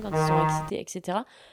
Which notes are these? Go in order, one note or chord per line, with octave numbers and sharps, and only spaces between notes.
D#3